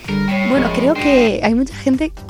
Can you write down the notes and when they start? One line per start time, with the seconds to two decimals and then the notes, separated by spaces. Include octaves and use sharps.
0.09 D3 G3 G#4 A#4
0.28 A2 C#5 G5
0.56 F#2 F3 G#3 C#4 C#7
0.96 D4 F#4 C5 D#5 G5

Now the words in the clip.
Bueno, creo que hay mucha gente